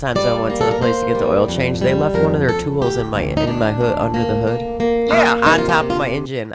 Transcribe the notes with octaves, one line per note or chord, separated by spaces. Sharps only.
G3 D5
A#3
A4
A#4
A#3 C5
G3
F2
G3
F2 A#4
F2 A4
D2 G4
D2
D#4
D2 D4
D2
A#3
A#3
A#3
A#3
C3 D#4
F4
G4
C3
F4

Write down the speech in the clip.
times I went to the place to get the oil change, they left one of their tools in my in my hood under the hood. Yeah. on, on top of my engine.